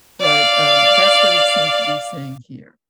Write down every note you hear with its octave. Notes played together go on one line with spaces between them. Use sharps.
D5 F5